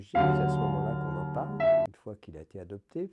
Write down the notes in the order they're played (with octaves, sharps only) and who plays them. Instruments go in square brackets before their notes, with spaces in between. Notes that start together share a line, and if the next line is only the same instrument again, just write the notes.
[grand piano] D#2 D3 F#3 F5
E5